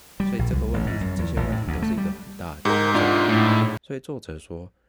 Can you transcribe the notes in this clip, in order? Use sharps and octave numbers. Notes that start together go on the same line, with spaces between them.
G3
A#1
C2
A1
G#2
F#2
E2
A1
A2
D2
A3
G3
G#2 G4 A#4
D4 F4 F#5
A2